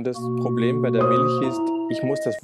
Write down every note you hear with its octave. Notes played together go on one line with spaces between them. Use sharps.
B2 A#3 F#4
C5 D#6
E4 A#5
D#5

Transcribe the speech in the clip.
das Problem bei der Milch ist, ich muss das